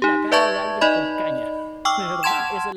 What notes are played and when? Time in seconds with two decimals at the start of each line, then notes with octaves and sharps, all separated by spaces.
0.02 D#4 G4
0.32 B4 D5 E5 A5 C#6 G#6
0.81 D#4 D5 D#5 B5
1.85 G5 C#6 D6 E6 F6
2.23 F#5 A5 C6 G#6 E7